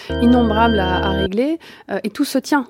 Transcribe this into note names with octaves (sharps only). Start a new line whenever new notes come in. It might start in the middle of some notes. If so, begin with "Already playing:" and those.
D#2 C4 E4 A#4 G6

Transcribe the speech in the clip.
innombrables à, régler. et tout se tient.